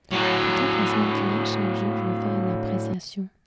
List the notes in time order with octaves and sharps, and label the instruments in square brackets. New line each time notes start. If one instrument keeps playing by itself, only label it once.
[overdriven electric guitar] A2 F#3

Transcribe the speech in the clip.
Peut-être la semaine qui vient, chaque jour, je vais faire une appréciation